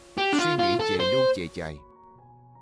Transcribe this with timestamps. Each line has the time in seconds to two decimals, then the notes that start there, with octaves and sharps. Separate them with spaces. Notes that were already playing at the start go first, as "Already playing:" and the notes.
0.18 G4
0.33 D4
0.39 F4
0.59 F4
0.80 A4
1.00 C5